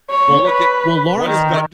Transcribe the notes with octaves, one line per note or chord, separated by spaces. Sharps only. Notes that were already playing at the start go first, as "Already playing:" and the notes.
C#5
B4
D#3